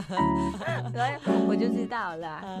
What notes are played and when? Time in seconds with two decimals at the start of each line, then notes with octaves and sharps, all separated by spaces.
0.17 D2 F#3 C#4 E4 A#5 B5
0.67 B2
1.26 F#3 G3 A3 C#4 F#4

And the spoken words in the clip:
所以我就知道了。